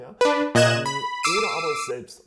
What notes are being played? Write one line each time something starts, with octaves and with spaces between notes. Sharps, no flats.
D4 B4
A#2 D#5 F#6 G#6 E7
B5
D6 E6 C7 D#7